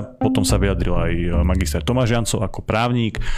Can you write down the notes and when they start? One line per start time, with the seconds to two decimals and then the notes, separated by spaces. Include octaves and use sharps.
0.21 C4
0.50 A#1
0.96 B1
1.34 D2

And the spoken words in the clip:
Potom sa vyjadril aj eh, magister Tomáš Janco ako právnik,